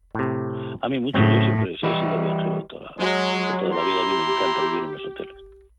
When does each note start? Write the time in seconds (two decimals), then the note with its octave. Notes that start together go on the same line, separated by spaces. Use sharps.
0.15 A2 C3
1.14 A2 C#3 F#3 C4
1.83 E3 G3 B4 D#5 E5
2.99 F#3 G#3
3.74 E4 G4 A#5 C6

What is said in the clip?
a mí mucho, yo siempre he sido viajero toda, de toda la vida, a mí me encanta vivir en los hoteles